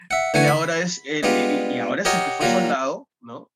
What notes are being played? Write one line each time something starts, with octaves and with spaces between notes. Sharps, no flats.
E5 F#5
D3 E3 A3 F#5 G#5 C#6
B5
G3 G#3 B3 D4 F4
F#4 G4 A#4 C#5 D#5 F#5
F#3 G3 A#3 F4 F#4